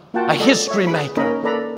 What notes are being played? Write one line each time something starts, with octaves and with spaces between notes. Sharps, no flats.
A#3 F4 F#4 F#5 G5 A5
G#3 A4 D5 D#5
C#5 E5
G#4 B4 B5
A#3 C#4 D#4 A#4 D#5 B5
A#3 A4 B4 D5 A#5 B5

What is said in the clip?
a history maker.